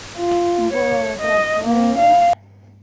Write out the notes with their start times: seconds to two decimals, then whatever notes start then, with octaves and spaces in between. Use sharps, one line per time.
0.18 F4
0.74 C#5
1.21 D#5
1.65 A#3
1.99 F5